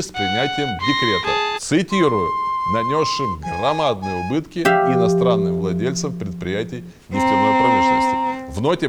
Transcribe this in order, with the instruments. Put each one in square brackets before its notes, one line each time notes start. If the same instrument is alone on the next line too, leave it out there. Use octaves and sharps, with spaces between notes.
[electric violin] F#5
C6 A#6
G#4 A5
[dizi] C6
G#5
G#5
[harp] F3 [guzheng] G4 E5 F5
[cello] C4 [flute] A#5